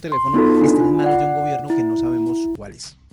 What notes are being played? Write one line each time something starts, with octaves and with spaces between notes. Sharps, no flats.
C6
B3 D#4 F4 F#4 A4
D4 G#5
F4
D5 F#5
E4